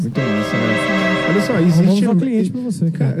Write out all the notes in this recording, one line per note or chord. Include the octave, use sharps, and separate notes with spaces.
G3 D#4 C5 C#5 E5